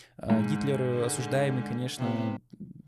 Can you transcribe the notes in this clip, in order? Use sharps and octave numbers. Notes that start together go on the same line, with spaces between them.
G#2
D3
C3 B3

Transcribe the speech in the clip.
э, Гитлер осуждаемый, конечно,